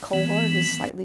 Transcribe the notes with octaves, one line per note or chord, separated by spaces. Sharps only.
E3 B3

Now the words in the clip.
cohort is slightly